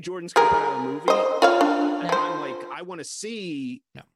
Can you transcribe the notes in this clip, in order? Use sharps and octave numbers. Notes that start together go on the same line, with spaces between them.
G3 G#4 A#4
C5 D#5
F4 C#5 F5
D4
F3 C5